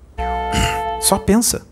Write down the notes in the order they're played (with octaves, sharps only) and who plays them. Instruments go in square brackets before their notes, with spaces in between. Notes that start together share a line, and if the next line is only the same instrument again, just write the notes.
[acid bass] B1 [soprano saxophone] A4 [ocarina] F5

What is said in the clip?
Só pensa.